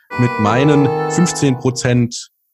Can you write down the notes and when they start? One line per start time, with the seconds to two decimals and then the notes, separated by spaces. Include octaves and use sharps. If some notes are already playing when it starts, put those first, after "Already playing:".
0.11 D#3 G3 A#3 B4 B5 D6
0.46 D#3 C4 F4 G#4 A4
0.98 A3 B3 B4